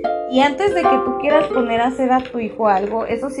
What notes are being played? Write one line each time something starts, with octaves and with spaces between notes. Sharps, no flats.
D#5 F5
C5
F4 G4 F5 G5
G4 D5
G#4 A#4